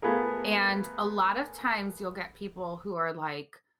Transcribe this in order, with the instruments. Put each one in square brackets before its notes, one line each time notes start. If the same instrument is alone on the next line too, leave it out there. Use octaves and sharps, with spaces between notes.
[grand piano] A3 B3 F4 G#4 A#4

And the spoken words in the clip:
And a lot of times you'll get people who are like,